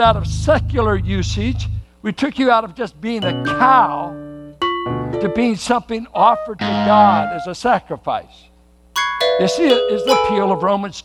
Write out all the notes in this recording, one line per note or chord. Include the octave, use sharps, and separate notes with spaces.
G#1 D#2
B2 C#4 F#7
D3 D5 D6 G6
F4 C#6 B6 F#7
D2 B2
F4 A4 D5
D#5
G#2 F5
B5 C#6 F#6 G#6 C7 C#7
B4 D5 E5 F5
G#4 B4
A4 B4 G#5 B5 E6 D7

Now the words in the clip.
out of secular usage. We took you out of just being a cow to being something offered to God as a sacrifice. This is the appeal of Romans